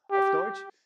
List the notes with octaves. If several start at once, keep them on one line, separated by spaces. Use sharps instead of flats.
G4